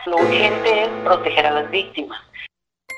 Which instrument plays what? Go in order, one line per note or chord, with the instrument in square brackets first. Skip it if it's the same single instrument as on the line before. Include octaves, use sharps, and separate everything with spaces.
[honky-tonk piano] A2 B3 F4 G#4 C5 B6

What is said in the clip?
Lo urgente es proteger a las víctimas.